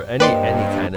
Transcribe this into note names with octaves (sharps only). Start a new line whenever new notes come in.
G2 A#3 B4 C5 D5 D#5 G5 C6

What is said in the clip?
or any any kind